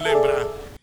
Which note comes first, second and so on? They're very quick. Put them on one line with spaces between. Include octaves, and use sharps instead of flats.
E5 A4 G#4 D5